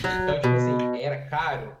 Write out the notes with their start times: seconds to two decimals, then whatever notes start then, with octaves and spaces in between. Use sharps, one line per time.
0.04 F#3
0.44 B2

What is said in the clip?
Então, tipo assim, era caro?